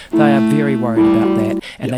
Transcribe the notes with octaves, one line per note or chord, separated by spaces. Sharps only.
A3 E4
G3 E4
F#4